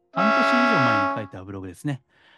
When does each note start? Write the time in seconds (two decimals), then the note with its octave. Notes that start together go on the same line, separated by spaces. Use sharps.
0.16 C#4 E5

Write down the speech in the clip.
半年以上前に書いたブログですね。